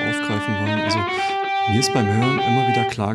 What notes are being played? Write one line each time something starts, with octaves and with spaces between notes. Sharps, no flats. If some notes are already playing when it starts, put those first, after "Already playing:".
Already playing: D4
D#4
D#4
E4
F4
F#4
G4
G4
G4
F#4
G4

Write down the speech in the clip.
aufgreifen wollen. Also mir ist beim Hören immer wieder klar